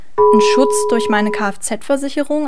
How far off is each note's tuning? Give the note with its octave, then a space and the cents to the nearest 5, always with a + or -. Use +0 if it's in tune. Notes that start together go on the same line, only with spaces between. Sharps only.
G#4 +15 B5 +0